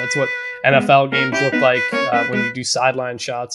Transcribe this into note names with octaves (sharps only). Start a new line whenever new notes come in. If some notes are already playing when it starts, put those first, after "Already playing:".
Already playing: B4
G#3 B3
A#3 C#4 A#4
C#4 E4 G4
B3 D#4 B4
B4
A#3 C#4 C#5
A#3 C#4 B4
G#3 B4